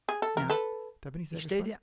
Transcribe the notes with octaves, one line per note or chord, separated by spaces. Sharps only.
G#4
A4
A#4
A4 B4